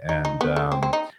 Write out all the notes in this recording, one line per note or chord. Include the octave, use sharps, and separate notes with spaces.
D#4
D#4
B3
A3
C4
C4
D#4